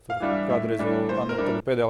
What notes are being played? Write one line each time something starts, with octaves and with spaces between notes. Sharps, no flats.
F5
E3 G3 D4
E5
A2 E5
E3 G3 D4
A2 C5
A#4
E3 G3 D4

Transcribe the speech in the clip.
tur kādreiz, vēl, a, nu, pēdējā